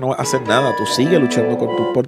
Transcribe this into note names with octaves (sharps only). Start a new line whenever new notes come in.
E2 D#3 D4 G#4 B5
D3 G#3 D#4 A#4 D5 B5 G#6
D2 G2 B2
B3 E4 D5
G#2 F#3 G3 A4 B4
F4 B5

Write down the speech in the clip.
no vas nada, tú sigues luchando por